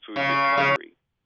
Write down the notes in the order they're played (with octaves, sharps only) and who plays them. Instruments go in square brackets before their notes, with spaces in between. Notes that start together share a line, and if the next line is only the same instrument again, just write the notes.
[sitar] C#3
C#3